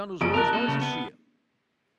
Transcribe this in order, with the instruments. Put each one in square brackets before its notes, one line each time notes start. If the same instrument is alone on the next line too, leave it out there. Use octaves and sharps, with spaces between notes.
[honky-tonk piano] F#1 D#6 D7 [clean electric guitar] F3
[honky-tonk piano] C2 A5 F#6 [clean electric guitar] A#4
[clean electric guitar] A#3 A4
C#3
B3